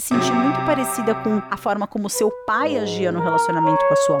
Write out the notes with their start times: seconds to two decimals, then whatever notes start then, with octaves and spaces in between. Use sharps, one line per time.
0.11 C3 F#3
2.15 B4
2.63 G#2
3.19 A#4
3.65 C#5